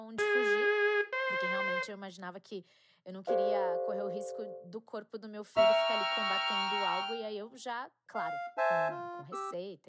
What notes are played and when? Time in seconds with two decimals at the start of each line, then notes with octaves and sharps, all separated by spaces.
0.19 G#4
1.13 C5
3.27 G4 A4 C5 D5 F5
5.57 E5 G5 A#5 C#6 E6 F6
8.15 F5
8.57 C5 E5 G#5 A5
8.90 F4
9.32 G4 E6